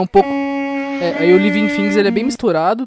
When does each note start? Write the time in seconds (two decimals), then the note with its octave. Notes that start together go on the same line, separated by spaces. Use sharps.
0.18 C#4
1.12 D4
2.05 A#3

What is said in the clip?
um pouco... É, aí o Living Things, ele é bem misturado,